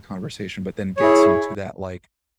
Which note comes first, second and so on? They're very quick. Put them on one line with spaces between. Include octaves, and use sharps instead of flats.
C#5 G#4 E4